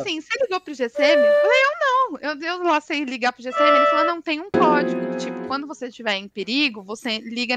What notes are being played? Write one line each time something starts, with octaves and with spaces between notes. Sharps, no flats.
D5
D5 E5
F3 F#3 B3 C4 E4 G#4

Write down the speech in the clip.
assim: você ligou pro GCM? Eu falei, eu não. Eu, eu lá sei ligar pro GCM. Ele falou: não, tem um código que, tipo, quando você estiver em perigo, você liga